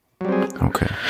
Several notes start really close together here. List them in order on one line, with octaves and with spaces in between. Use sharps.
F#3 G3 C4 G#4